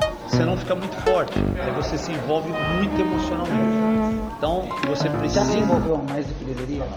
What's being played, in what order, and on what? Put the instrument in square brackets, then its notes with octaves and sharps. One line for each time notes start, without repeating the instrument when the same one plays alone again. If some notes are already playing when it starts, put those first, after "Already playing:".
[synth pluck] D#5
B2
A4
G1
[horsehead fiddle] D#5
D#4
A3
[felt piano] C6
C#4
D3
A#1
C3
G#3
C#3
E1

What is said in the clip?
senão fica muito forte. Aí você se envolve muito emocionalmente. Então você precisa. Já se envolveu mais do que deveria?